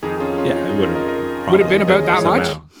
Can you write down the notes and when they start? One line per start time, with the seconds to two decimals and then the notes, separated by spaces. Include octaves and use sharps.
0.03 F2 D#3 D#4 G#4
0.20 C#4 F4
0.38 C#4 F4
0.55 D#4 G#4
0.69 D#4 G#4
0.82 F4 A#4
0.95 A#4 D#5
1.08 A#4 D#5
1.61 A#4 D#5
1.78 D#5
1.87 G#4 C#5
2.05 D#5
2.14 G#2 D#3 G#4 C#5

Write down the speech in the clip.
yeah, it would have probably Would have it been about that much? amount.